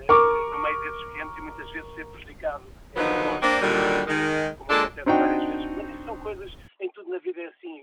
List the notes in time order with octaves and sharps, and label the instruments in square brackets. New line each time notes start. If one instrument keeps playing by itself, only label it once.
[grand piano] A#4 C#6 D6
[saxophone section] D3 D#3 F3 F#3 B3 D#4
A#3 C4 D4
A#2 D3 D#3 F#3 G3
D#3 G#3
G#3 A#3 D4 F4 A4
[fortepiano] C4 D4 D#4 F#4 G5